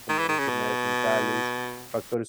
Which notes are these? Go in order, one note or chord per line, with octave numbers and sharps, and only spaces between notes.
D#3
E3
D#3
C#3
B2